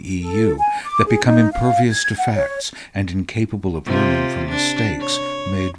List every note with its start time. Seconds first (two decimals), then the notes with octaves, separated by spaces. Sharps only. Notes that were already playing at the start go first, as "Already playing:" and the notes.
0.22 A4
0.58 G#5
0.85 D6
1.07 G#4
1.25 D#4
1.51 F5
1.90 G#6
2.18 F#5
2.35 C#5
3.85 C3 F4
4.49 D4
5.00 C#5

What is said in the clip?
EU, that become impervious to facts and incapable of learning from mistakes made